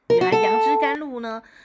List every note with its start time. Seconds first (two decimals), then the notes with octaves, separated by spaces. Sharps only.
0.10 A#4
0.21 F#4
0.32 A4